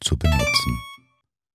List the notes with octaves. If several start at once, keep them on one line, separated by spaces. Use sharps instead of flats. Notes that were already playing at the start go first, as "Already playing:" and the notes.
E5
A5
D5
D6
C#6